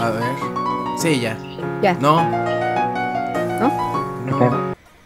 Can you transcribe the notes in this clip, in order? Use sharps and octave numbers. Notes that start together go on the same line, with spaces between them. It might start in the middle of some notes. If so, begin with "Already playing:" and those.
Already playing: C#3 F3
B5
B2 F#3 C#6
C#6
B5
C#6
A#5
C#3 F#3
C#3 F3
A#2 F3 G#5
F5
D#5
F#5
B2 F#3 G#5
F#5
F5
A#2 F3 D#5
F#5
G#5
B5
C#3 F#3 C#6
C#6
C#3 F#3 D#6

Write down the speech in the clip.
A ver. Sí, ya. Ya. No. ¿No? No.